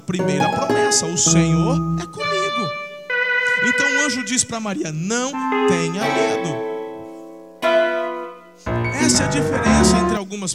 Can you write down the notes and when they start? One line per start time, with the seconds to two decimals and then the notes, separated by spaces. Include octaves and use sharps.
0.19 F#3
0.40 G#5
0.52 E5
0.69 G#4
1.25 C#2 E3 D#6
2.20 D5
3.10 B4
5.33 C4 A5
5.52 G#4
6.01 C4 C#4 E4 A4
7.62 B3 F4 B4 E5
8.66 A#1
8.84 C#7
9.00 B2
9.14 G1
9.37 D#3
9.53 F1
9.66 D2
9.80 F#3
9.94 F4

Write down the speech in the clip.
primeira promessa: o Senhor é comigo. Então o anjo diz para Maria: não tenha medo. Essa é a diferença entre algumas